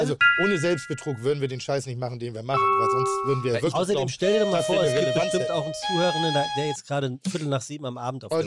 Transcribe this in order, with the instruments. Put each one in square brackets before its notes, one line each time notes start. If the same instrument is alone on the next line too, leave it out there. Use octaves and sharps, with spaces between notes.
[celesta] F6 G#6 B6 D#7 F7
[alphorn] G4 [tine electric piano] C#6 E6
[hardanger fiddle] D#5
G#5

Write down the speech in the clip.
also ohne Selbstbetrug würden wir den Scheiß nicht machen, den wir machen, weil sonst würden wir wirklich Außerdem glauben, stell dir doch mal vor, es gibt Relevanz bestimmt hätten. auch einen Zuhörenden, der jetzt gerade ein Viertel nach sieben am Abend auf Oh, der